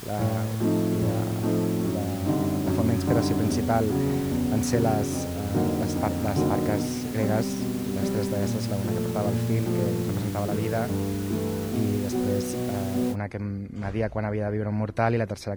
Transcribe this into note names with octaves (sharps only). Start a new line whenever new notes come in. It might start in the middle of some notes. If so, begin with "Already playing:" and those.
A2
F3 A3 C4 D#4
A2
F3 A3 C4 D#4
F#2
D3 G3 C4 D#4
F#2
D3 G3 C4 D#4
E2
C#3 F#3
E2
C#3 F#3
F2
D3 F#3 A#3 D#4
F2
D3 F#3 A#3 D#4
B2
G3 C4
B2
G3 C4
A#2
F3 A3
A#2
F3 A3
G2
E3 A3
G2
E3 A3
B2
F#3 B3
B2
F#3 B3